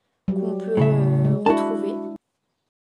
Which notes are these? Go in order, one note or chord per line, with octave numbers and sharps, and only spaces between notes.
F#3 G3
A2 C#3 E5
G#3
D4 E4 F#4 A5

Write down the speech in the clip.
qu'on peut euh, retrouver.